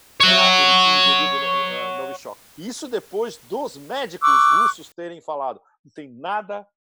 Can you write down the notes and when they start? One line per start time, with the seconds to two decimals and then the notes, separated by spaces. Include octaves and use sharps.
0.20 C#5 F#5
4.22 C#6 D6 E6 F#6